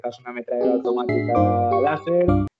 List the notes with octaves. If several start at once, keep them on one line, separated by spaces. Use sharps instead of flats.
C4 G4 G#4
F#4
A2 D4 G#4 E5 B6 C7
G2 D#4 C5 D6
G4 C#6
C2 G2 D4 F4 F5 D6